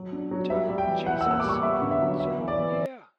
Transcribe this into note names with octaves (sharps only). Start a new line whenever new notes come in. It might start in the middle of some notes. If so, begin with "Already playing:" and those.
Already playing: F#3
D4
F#3
G3 E5
G3
G5
E3
E4 F#5
E6
A#3
E6
D6
G3 C#6
B3 E5
D3
E5
F#3
B3 E5
E3
D5
E3